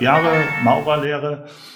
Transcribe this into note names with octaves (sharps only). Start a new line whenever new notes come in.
F#4
A#3
A4